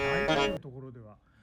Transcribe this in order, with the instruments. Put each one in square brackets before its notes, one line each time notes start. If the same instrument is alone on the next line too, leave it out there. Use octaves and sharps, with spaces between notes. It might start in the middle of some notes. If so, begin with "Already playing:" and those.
Already playing: [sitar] C#3
D#3
C#3